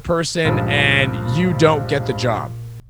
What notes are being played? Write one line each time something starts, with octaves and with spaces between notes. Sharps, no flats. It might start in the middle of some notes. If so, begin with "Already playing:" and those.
C#2 G2 A#2 F3